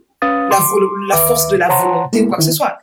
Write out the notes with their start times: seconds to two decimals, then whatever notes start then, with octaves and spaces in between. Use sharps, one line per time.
0.22 C#4 B4 F5 D#6 A6
0.51 C6 D6
1.13 D2 D#3 B4 E5 D6
1.68 C5 C#5 F#5 A5 A#5 C6
2.13 G#3 A#3 B3 E4
2.38 D3 D#3 E4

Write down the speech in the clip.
la la force de la volonté ou quoi que ce soit.